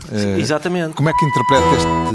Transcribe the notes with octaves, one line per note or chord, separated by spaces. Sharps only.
B5
E2 B3 E4 A5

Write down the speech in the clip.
Eh, exatamente. Como é que interpreta este